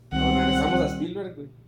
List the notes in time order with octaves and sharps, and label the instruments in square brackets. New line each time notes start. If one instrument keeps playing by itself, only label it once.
[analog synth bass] C#2 [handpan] D#3 G3 [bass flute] C4 [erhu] F#5